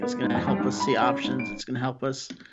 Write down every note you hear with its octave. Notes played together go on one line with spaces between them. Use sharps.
B3
G#2
F2
G3
G#2
B5
C#4
G#2
D7